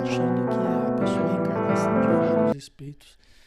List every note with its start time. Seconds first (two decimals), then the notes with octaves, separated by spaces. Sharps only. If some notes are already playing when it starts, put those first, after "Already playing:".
Already playing: B2 C4
0.12 B2
0.20 B3
0.30 B2
0.47 B2 A3
0.65 B2
0.84 B2
1.01 A2 G3
1.19 E3
1.37 E3
1.56 A2 A3
1.69 E3 G3
1.82 A3
1.92 A2 C4
2.10 E3 B3
2.27 E3
2.36 A3